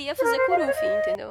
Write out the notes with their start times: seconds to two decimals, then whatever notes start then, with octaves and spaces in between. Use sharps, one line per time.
0.18 C5
0.23 A#4
0.36 C5
0.50 F5
0.58 D#5
0.66 C#5
0.74 D#5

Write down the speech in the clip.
ia fazer com o Ruffy, entendeu?